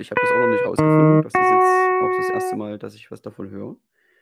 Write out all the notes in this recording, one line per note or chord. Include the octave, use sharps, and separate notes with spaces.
B4
D#3
F#4